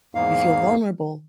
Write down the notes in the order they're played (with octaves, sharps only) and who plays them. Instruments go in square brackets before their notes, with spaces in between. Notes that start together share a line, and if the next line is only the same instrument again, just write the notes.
[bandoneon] E2 G#2 A#3 F5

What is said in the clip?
you feel vulnerable.